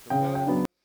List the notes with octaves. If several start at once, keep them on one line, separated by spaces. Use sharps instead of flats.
C#3 G5
G5
F#3 B3 D4